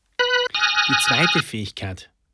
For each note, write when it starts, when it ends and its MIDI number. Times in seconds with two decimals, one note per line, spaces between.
0.19 0.47 71
0.19 0.47 83
0.19 0.47 90
0.55 1.40 80
0.55 1.40 87
0.55 1.40 89
0.55 1.40 90
0.55 1.40 94